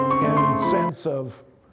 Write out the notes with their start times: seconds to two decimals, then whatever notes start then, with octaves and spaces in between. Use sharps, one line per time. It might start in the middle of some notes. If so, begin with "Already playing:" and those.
Already playing: C#3 C4 C6
0.11 C#6
0.24 A3
0.37 C6
0.62 F3 B5